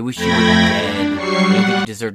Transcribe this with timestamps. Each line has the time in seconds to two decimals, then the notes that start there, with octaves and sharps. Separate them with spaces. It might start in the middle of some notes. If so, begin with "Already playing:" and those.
0.15 F2 A3 G5 B5 G#6 A#6
0.78 D4
1.13 F#3 G3 C#6 C7
1.47 G3 F#5